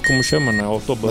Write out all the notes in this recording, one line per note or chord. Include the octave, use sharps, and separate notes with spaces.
A#6